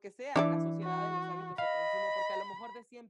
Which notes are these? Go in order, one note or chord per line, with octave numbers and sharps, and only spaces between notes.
E3 D4 E4 D5
F#4
D#5 F5 B5